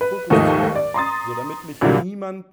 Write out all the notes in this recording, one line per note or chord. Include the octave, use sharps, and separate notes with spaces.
B4
D#2 G#2 F3 A3 D#4
D5
A#5 C6 D#6 A6
C2 A#2 D3 F#3 G3 A#3